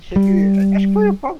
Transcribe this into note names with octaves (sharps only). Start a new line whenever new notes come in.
G3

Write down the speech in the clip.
tinha que. Acho que foi o,